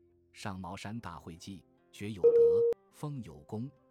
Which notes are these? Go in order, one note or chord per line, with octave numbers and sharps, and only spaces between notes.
A#4